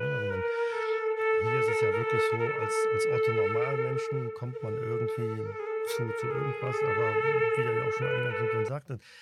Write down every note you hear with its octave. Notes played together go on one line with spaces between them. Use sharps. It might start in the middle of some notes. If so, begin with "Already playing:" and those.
Already playing: B4
A#4
A4
A4
A4
A#4
A4
A#4
A4
A4
A#4
A4
A4
A#4
A4
A#4
A4
G#4
A4
A#4
A#4
A4
G#4
A4
B4
A4